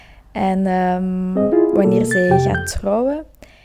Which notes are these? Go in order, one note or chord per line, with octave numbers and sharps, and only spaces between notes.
C4 G#4 D#5
E4 F4 G#4
B2 A#3 A4
A6
F2 C3 G4 G5
F2 G6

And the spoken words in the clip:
En um, wanneer zij gaat trouwen,